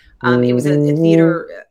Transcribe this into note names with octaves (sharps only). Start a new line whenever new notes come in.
B2
D3
E3